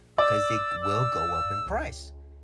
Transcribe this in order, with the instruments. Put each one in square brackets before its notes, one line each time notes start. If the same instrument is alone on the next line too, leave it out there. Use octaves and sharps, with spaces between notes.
[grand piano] D5 [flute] E6
[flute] E6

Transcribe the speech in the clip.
because they will go up in price.